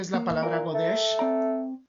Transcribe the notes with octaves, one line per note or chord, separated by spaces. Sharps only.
A#3
A#2 A#4
A3
C4 D5 A#5